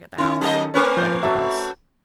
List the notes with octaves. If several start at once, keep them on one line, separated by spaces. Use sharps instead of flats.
D#3 C#4 E4
F#3 A#3 A4 D#5
A3 C4 C#4 A#4 B4 C#5
F3 G6
F#3 F#4 A4 E5